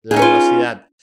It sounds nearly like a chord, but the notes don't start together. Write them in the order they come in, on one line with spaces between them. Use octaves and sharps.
G#4 D#4 C#4 B4 F4